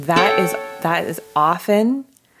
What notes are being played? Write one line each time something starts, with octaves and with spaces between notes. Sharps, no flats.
A4 C#5 F#5 G5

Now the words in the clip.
that is that is often